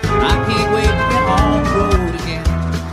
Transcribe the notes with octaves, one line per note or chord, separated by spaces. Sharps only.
C3 G#4
F2
C3 G#4
F2
G1 C5
F2
D3 D5
F2
F2 D#5